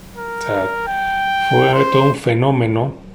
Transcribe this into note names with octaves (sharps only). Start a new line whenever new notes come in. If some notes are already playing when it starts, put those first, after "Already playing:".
A#4
G5
C5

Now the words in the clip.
O sea, fue todo un fenómeno